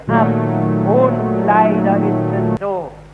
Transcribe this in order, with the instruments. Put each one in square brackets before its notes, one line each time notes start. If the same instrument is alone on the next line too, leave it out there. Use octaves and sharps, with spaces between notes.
[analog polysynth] A#2 D#3 F#3 A3